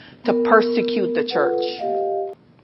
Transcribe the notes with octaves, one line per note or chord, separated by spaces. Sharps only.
B3 A#4
F4 A4 B4 F#5
G4 D#5 F5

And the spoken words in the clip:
to persecute the church.